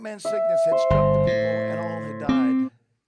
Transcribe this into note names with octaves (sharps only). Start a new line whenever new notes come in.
E5
C5
G1 C6
A2
C4 D6